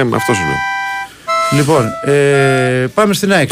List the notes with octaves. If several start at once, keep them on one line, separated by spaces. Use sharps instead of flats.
G5 B5
E5 C6 E6
E5
F5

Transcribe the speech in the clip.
Ε, αυτό σου λέω. Λοιπόν, ε, πάμε στην ΑΕΚ.